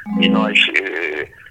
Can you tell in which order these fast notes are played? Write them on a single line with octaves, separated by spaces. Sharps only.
G#3 F#3 C4 B4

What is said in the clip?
e nós eh,